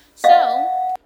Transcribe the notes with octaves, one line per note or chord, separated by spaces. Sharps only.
D#5 F5 F#5